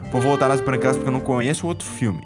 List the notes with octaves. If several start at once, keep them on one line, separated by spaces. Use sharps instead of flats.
G4
D3 A3 C4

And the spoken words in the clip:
Vou voltar nas branquelas porque eu não conheço o outro filme.